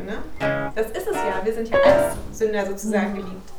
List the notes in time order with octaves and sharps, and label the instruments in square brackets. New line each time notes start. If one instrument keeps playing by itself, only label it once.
[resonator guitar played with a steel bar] C#3 E3 G#3 C#4
A3 D4 F#4 A#4
[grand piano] C#5
[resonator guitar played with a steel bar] C3 F3 A#3 C#4 E4 [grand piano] D5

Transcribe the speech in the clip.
Ne? Das ist es ja. Wir sind ja als Sünder sozusagen geliebt.